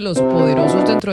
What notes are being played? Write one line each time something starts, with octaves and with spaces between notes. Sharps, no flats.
C3 C4
C4
E4
B2 D4
D4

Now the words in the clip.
los poderosos dentro